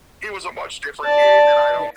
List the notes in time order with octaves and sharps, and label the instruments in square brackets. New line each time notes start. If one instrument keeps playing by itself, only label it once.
[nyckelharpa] D5 A5